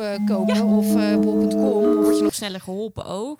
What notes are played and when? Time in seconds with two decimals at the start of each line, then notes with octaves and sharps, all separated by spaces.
0.14 G#3
0.34 E5
0.52 G#3
0.71 A4
0.90 D#4
1.09 A4
1.28 A4
1.47 E5
1.66 G#4
1.85 D#4
2.03 G#4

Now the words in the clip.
eh, kopen of eh bol.com. Of... word je nog sneller geholpen ook.